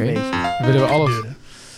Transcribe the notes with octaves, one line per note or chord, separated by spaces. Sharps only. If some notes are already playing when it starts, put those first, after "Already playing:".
C4
F2
F5
D#4
D#4
C7
D6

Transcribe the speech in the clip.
Een beetje. Dan willen we alles. Deuren.